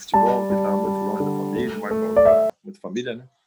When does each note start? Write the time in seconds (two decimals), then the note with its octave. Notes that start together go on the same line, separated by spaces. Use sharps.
0.14 G3 A5
0.50 G3
0.85 G3
1.20 D3
1.56 A3
1.91 A3
2.16 D5
2.25 E5